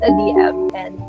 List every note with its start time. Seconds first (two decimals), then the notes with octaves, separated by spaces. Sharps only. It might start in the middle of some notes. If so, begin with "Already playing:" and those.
Already playing: E5
0.08 D4
0.36 F#4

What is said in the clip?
a DM and